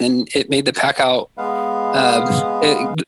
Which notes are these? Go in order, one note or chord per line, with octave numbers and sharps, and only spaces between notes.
G#3 B3 B4 F5